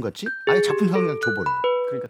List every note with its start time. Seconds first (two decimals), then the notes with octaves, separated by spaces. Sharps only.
0.26 G6
0.47 G#4
0.70 G4
0.95 A4
1.23 F#6
1.46 B5
1.64 B4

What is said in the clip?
같이 아예 작품상 그냥 줘버려요. 그러니까